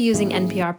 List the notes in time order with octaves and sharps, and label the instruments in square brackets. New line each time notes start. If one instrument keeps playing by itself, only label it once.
[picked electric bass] G#2 E3 A#3 C#4 [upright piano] E4 G#4
[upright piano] E4 G#4